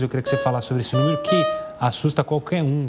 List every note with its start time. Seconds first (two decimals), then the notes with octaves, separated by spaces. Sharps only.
0.27 C#5
0.94 D5
1.28 D#5